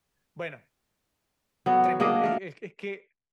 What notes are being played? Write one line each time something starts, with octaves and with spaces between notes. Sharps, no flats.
F#3 B3 A4
A#3 D4 G#4 D#5
A3 A#4